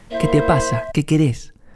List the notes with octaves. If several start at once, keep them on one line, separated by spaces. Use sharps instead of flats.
A#3 E4 C5 E5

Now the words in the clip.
¿qué te pasa? ¿Qué querés?